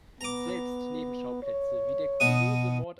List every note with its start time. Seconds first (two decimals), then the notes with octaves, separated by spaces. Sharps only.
0.21 B3 A#5 D6
1.43 C#5
2.20 B2 F#4 D#6